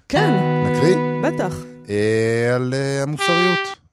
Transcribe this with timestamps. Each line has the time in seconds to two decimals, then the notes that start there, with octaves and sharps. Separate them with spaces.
0.16 D#3 B3 F#4 F#5
3.20 G4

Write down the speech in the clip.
כן. נקריא? בטח. אה, על אה, המוסריות.